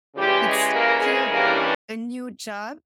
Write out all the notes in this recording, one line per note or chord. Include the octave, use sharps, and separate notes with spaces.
C#3 E3 G3 G#3 G4
G#3 G#4
A#3 A#4
G#3 G#4
G2 E3 G3 A#3 C#4 A#4